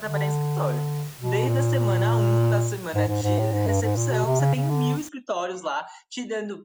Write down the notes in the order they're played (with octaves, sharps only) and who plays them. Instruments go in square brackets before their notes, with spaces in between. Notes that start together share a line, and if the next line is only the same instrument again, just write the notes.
[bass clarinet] D3
B2
A#2
G#2
G#2
G#2
A2
G#2
G2
G#2
A#2
B2
C3
C#3
C#3
D3